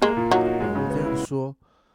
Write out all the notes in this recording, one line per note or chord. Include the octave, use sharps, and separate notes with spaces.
G#3 A#3
A#2
F#3 D#4
F#4
G#3
C#3
B3
E4